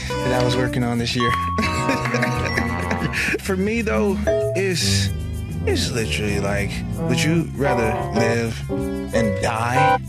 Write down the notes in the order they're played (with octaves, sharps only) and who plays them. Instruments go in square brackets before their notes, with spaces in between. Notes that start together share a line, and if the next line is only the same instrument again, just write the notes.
[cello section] D4 [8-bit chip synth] B4
[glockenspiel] C#6
[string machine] B2 A#3 C#7 [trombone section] F#3 D#4 [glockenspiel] E7
[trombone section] F#2 B3 D#4
[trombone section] F2 [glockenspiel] B6
[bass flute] G#3
[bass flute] G#4 [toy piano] E5
[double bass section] G2
G#1
F2
D2
E2
A#1
E3
[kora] B2 F#3 G3
F3
C#3 G3 G4
[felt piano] G3 C#4
B4 C#5 B6
[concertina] C4 B4 G5 [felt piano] D4